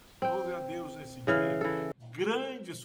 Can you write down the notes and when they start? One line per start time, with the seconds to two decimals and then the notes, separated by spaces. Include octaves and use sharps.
0.22 C4 G5
1.27 C#3 E3 F5
1.61 E3 A4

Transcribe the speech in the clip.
Louve a Deus nesse dia. Grandes